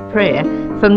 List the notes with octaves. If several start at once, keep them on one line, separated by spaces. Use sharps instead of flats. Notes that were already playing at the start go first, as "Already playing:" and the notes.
Already playing: G2
A3
D4
C4
D#4
D3
G2